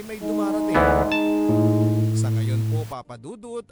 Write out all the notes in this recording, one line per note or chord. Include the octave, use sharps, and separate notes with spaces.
G#3 D#4
D2 E3 B3
A5
A2